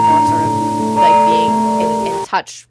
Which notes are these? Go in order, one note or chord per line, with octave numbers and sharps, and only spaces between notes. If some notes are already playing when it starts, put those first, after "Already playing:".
Already playing: A2 A#5
D4
A2
A2
D4
A3
D5 A#5
A3
A#4
A3
D5
A#4
G4